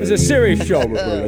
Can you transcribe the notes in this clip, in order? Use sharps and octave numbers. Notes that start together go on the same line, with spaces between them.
E2 C#3 E3
G#3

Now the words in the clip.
It's a serious show, Roberto.